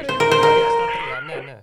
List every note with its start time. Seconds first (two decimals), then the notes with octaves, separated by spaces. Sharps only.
0.09 C5
0.20 A#4
0.31 C5
0.43 A#4